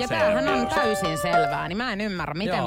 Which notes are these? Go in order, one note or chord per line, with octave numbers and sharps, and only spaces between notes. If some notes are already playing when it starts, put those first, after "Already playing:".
Already playing: G4
D#4
G4
D5
D5
F5